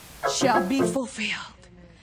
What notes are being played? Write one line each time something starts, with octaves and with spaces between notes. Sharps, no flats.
G#4 B4 C#5 E5 F5 A5
C3 F#3 B3
C4 C#4 F4 E5 G#5
A#2 F3 A3